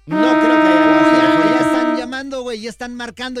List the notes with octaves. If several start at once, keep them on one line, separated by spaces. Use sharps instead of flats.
D#4 E4